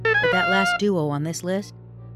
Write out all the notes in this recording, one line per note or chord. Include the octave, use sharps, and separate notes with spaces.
A4
G#5
B4
F5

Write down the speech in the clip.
but that last duo on this list